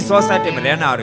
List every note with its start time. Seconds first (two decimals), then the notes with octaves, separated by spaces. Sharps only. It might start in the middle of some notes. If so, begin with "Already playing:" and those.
Already playing: A2
0.17 A4
0.47 E3